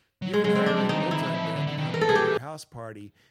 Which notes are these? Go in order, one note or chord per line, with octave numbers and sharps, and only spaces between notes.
F#3
G#3
F#3 G#3
F#3 C4
F3 D4
G3
D#3 D#4
E3
D#3 E4
E3
F3
E3
D3
D3
D#3
E3 A#4
A4
G#4
G4